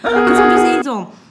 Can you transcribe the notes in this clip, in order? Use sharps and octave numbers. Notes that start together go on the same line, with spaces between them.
B3 A#4
G#4
F#4
G#4
G#4